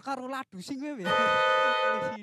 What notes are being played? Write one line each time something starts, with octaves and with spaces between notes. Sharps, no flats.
A4 B4 C5 D#5